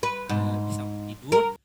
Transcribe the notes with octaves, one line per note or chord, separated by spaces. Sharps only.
B4
G#2
A#4